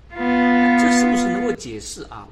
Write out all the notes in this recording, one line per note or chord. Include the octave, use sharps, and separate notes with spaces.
B3 F4